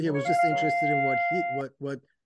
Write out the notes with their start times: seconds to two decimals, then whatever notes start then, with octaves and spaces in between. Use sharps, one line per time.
0.03 C#2 C#3 F#3
0.14 C#5
0.25 F5
0.38 F5
0.49 C#2 C#3 F#3 F5